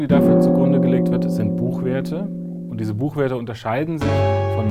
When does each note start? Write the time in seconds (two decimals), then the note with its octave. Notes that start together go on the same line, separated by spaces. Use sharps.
0.10 F3 G#3 B3 D4 G4 C#5
4.01 G1 G2 C#3 A3 G4 C#5 G#5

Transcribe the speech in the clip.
die dafür zugrunde gelegt wird, sind Buchwerte. Und diese Buchwerte unterscheiden sich von